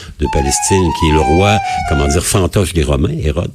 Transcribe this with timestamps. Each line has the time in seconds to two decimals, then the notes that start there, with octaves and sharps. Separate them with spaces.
0.25 A5
0.34 G#5
0.45 F#5
0.55 G#5
0.66 A5
0.77 B5
0.83 A5
0.88 A#5
0.99 B5
1.09 A5
1.20 G5
1.63 F#5
1.84 F5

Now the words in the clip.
de Palestine, qui est le roi, comment dire, fantoche des Romains, Hérode.